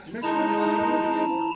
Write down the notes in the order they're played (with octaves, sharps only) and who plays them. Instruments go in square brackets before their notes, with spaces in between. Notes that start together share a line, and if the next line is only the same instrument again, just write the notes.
[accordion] G#3 D#4 [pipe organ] E4 A5 A#5